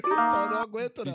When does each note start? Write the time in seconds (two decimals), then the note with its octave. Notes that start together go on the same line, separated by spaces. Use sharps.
0.04 D5
0.11 D#4
0.18 A#3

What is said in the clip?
Falou, não aguento, não.